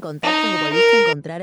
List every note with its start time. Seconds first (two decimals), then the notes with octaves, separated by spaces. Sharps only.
0.23 D#4
0.73 A#4